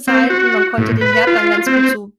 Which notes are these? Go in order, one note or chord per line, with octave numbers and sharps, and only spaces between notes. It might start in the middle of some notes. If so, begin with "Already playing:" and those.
C4
F#4
A2
B4
F4
C4